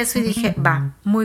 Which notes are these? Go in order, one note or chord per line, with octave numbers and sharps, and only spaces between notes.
G#3
F#3
A#3
F3
C#3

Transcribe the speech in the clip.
eso y dije, va, muy